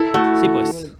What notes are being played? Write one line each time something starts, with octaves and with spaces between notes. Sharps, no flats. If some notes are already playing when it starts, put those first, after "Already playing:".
Already playing: E4 A4
A3 F#4